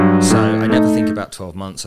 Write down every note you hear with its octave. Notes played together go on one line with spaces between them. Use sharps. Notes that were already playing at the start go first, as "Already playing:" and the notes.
Already playing: G2 F#3
A2
A3 D#4